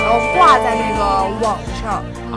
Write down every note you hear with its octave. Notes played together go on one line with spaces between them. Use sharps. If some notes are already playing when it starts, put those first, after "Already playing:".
Already playing: A3 D5
A3
G2